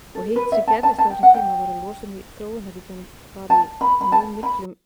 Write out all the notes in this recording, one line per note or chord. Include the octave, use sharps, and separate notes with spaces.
A4
B4
E5
A5
A5
A5
G5
F#5
G5
A5
B5
B5
A5
B5